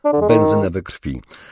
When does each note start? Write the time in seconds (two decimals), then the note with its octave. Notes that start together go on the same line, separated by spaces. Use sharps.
0.05 D4
0.13 D3
0.21 G#3
0.29 D#3